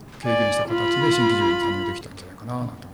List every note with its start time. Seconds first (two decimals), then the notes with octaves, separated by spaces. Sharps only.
0.23 D5 G#5
0.69 F4 B5